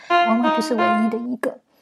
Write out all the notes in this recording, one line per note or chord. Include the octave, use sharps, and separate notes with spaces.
F4
D#4
F4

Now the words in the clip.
王维不是唯一的一个。